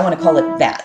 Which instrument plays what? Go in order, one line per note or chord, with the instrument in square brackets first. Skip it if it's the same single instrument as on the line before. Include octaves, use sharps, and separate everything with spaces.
[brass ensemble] E4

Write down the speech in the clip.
want to call it that.